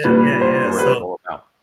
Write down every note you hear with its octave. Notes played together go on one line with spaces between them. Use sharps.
A#2 G3 B4
C5
G3 B4